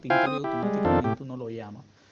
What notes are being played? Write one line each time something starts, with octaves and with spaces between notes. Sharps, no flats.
E4 F4 C5 F5 G5 G#5
C4 D#6
E4 G4
G3 G#3
F2 D#3 C4 D4 F4 A4
A2 G4